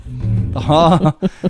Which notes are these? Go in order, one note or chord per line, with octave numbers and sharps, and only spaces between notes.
B1
A2 F#3
F2
E2
E3 A#3
D#3 F#3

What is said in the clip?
Da,